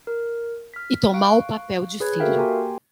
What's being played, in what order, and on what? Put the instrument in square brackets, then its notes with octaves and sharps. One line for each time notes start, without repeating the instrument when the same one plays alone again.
[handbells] A#4
F6 B6
F5 C#6 F#6 D7
G#4 B4 C#5 B5 F#6 G#6
F#4 A4 A#4 E5 F5 G5
A#3 G4 G5 G#5 A#5 C6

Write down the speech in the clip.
E tomar o papel de filho,